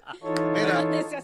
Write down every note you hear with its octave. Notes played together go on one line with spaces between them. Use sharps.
E3 D#4 F4 A4 C#5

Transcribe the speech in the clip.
Mira,